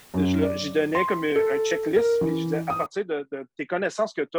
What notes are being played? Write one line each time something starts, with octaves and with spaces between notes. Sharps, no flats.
F#2
D5
C6
A4
A#4
E3
D#6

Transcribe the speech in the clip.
j'y donnais comme un checklist, puis je disais, à partir de, tes connaissances que tu